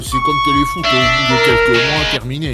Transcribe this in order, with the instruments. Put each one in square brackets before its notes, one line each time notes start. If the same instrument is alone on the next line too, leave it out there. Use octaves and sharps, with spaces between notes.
[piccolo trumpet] C#6
[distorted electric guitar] D4 [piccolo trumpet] E5
[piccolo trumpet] A#4
[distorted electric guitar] C#3 G#3